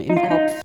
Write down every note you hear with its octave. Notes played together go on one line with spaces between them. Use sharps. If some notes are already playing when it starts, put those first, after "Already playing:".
D#4
F4
F#3
D#4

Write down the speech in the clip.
im Kopf.